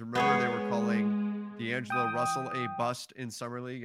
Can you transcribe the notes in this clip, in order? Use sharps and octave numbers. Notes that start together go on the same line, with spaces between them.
G#3 B3 G#4 C#5
E3 G5 D#6